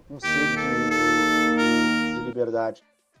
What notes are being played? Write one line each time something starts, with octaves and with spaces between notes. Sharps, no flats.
D#2 D#3 A#3 D#4 G4
A4
A4
A#4